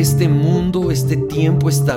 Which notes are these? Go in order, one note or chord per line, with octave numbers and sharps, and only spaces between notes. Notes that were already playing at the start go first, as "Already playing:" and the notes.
Already playing: C#3
C3
C#3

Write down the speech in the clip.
este mundo, este tiempo, esta